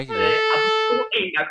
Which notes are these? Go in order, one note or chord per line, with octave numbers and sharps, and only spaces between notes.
A4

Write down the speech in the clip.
Rigtigt, ja. øh, apropos der